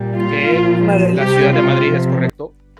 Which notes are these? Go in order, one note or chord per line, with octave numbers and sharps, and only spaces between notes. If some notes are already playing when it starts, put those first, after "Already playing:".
Already playing: A#2 G3
F4
A#2 F3
C3 G3 G4
F4
C3 F3